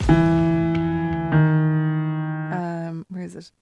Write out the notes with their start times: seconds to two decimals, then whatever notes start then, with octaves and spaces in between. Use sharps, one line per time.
0.09 E3
1.32 D#3